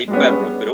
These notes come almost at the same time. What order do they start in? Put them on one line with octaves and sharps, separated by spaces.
G#3 G3 B3 C#4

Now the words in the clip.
y perros, pero